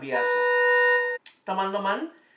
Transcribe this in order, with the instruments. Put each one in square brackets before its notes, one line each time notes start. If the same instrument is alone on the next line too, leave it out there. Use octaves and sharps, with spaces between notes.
[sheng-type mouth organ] B4 A#5